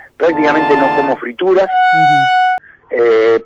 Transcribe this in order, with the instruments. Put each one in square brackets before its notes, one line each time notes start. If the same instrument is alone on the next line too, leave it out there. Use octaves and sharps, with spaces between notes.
[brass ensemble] E2 D3 D#4 F4 A5
F#5